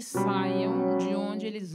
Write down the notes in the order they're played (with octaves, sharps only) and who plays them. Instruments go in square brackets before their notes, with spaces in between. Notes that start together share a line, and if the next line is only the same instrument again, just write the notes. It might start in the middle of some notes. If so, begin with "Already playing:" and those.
[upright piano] B2 G3 [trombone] F#3 [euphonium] C#4